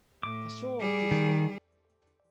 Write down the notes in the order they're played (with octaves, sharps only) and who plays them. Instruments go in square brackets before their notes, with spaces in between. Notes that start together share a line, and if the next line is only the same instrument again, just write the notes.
[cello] A2 [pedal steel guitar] D6
[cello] G3 G#4
[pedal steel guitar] D#3